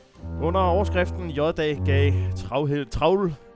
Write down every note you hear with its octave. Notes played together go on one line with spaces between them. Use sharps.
E2
F#2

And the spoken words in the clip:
Under overskriften J-dag gav travhed, travl...